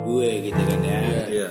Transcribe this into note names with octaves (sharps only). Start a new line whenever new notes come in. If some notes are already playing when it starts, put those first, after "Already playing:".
Already playing: A2 E3 D5 F5
E2 D3 F3 E5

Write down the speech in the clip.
gue gitu kan ya. Iya,